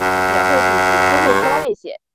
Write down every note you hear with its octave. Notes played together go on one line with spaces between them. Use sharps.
F#2
G2
D#3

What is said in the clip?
也会比同期会高一些，